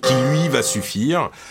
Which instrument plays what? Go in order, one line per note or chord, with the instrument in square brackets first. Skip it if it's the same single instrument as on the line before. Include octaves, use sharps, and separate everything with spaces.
[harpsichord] C3 D#3 F3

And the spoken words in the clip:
qui lui va suffire.